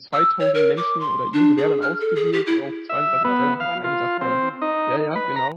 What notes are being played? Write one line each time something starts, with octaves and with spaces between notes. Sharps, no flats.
E6
C#5
A#4
D6
C6
D4
G#4
F6
A4
G#4
G4
E4
E5
B3
F5
F4
C4
D#4
B4
A#5